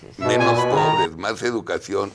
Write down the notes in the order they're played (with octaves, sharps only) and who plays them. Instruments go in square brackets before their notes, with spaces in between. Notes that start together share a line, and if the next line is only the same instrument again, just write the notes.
[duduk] B2 [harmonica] E5
[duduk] A#2 [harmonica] G#5
[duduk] B2 [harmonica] B5
[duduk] D#3 [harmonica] A#5